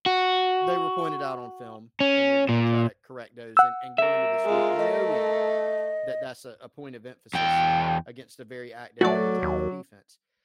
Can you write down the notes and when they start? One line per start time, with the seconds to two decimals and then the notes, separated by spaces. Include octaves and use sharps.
0.06 F#4
2.00 C#4
2.49 A#2
3.57 F#5 E6
3.98 A#4 E5
4.46 G#3 F4
4.79 A3 D#5
7.34 E2 G5
9.01 F#3 A3 F#4 D5
9.42 D#2